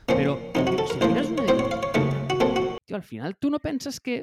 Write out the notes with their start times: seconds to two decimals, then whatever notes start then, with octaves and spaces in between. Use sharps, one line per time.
0.09 A#2 F3 C4 C#4
0.55 F2 C3 F#3 D#4
0.67 F#4
0.78 A4
0.90 A#4
1.01 A1 A2 F3 A#3 C5
1.38 C#5
1.48 A2 F#3 C4 C5
1.59 C#5
1.71 F5
1.83 C#5
1.94 D#2 C#3 F#3 A3 C#4
2.30 F#4
2.40 A#2 F#3 C4 A4
2.56 F#4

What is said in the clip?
Però, tio, si tires una mica més enrere, tio, al final tu no penses que